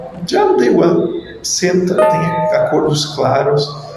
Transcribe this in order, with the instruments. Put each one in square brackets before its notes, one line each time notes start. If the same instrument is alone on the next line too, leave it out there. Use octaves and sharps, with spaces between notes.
[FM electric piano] D#5 A5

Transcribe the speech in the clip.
já no day one, senta, tenha acordos claros,